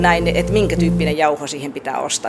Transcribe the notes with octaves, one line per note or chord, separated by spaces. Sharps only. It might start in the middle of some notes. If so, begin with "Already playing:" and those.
Already playing: A#1 A#2 F3 A4 C5
A#1
A#2
F3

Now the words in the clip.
näin, että minkä tyyppinen jauho siihen pitää ostaa.